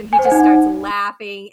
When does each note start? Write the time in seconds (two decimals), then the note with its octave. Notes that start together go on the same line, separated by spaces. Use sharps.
0.13 G#5
0.19 C5
0.25 F#5
0.32 D#4